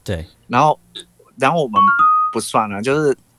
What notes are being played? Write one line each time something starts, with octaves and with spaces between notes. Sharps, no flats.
C#6
F6
D#6